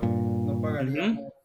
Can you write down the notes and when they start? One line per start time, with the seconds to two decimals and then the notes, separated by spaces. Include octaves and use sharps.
0.02 G2 A#2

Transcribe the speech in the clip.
güey. No pagaríamos